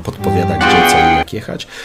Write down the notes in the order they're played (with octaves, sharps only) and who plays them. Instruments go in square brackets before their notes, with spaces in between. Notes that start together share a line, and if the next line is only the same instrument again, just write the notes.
[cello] G2 G4
[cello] B3 G#4 [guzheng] D4 F4 F#4 [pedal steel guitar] F#5 [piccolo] G5